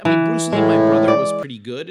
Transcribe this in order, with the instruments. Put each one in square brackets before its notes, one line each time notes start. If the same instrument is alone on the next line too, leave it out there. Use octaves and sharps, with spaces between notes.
[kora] E3
[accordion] A2 [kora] G#3
[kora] D5